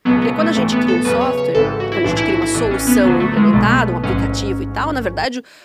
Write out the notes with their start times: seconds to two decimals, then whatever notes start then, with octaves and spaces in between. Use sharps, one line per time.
0.05 C#2 B2 F#3 B3
0.22 B3
0.39 A3
0.54 B1 A2 E3 A3
0.72 B3
0.88 A4
1.05 E2 C#3 F#3 B4
1.21 C#5
1.37 C#5
1.55 G#1 G#2 E3 A4
1.80 F#4
1.92 E4
2.04 B1 A2 E3 D4
2.17 E4
2.30 F#4
2.42 E4
2.54 A1 A2 E3 D4
2.71 C#4
2.87 B3
3.03 D2 D3 F#3 B3
3.20 A3
3.37 G#3
3.53 B1 B2 F#3 A3
3.70 B3
3.86 B3
4.03 A1 G#2 F#3 C#4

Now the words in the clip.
Porque quando a gente cria um software, quando a gente cria uma solução uhum. implementada, um aplicativo e tal, na verdade,